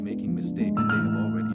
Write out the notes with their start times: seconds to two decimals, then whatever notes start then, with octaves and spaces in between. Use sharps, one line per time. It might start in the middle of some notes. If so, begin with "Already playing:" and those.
Already playing: G#3 D4
0.10 B3
0.27 F3
0.44 D4
0.60 G#3
0.77 A2 E6
0.89 F6
0.94 E3